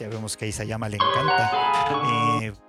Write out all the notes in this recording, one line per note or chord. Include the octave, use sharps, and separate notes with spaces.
G4 B4 C#5 C6 C#6
F#5 A#5
G#4 A4 F5 G#5 B5
D3 C#6